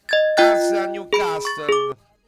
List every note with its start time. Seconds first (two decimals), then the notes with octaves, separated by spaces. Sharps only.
0.09 D#5 G#6 A6
0.37 F4 D#5 G5 F#6 A6
1.13 G#4 B5 D7
1.45 C#6 A6
1.69 G#4 D6